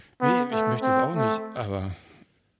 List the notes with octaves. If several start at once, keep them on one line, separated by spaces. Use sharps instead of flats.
B3
A3
C4
A3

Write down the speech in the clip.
Nee, ich möchte es auch nicht, Aber